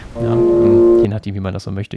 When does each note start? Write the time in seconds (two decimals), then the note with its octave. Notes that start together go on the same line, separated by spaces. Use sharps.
0.15 A#2
0.32 F3 G#3
0.48 A#2
0.65 F3